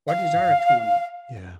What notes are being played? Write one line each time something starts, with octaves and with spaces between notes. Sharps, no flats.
F5